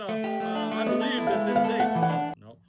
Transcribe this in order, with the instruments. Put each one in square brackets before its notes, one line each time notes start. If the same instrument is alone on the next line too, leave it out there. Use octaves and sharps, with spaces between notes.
[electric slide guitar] A3
G4
A3
D4
A3
[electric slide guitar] B3 [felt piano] D#5
[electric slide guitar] A4
E4
[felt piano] F5
[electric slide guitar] G#3 [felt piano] E5
[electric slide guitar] B3
[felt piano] F5
[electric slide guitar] A4
[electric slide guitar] A3 [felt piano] F#5
[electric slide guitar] E3
[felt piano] F#5
[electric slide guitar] D4